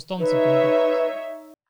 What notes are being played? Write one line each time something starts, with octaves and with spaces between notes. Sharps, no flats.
D#4 B4 C#5 E5